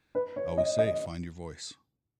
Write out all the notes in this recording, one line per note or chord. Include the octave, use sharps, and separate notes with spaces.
B4
C#5
D#5
D#5